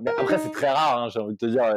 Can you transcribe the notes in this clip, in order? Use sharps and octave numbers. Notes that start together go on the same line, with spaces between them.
A#4
G4
D#4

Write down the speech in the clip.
Mais après, c'est très rare, hein, j'ai envie de te dire.